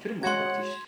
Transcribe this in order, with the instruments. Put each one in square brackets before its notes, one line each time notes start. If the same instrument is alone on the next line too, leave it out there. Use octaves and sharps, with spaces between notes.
[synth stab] G#3 F#4 [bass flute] C#5 [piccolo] F#5 [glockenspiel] C6 G#6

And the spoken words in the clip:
Тюрьма практически,